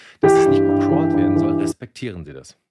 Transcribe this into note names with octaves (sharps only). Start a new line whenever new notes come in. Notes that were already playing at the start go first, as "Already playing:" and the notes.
E3 G4
G2
G2
E3
G2
E3